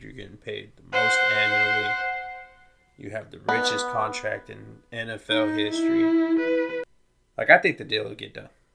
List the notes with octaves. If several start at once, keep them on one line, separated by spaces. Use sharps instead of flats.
C5 F#5
B3
D#4
E4
B4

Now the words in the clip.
You're getting paid the most annually. You have the richest contract in NFL history. Like I think the deal will get done.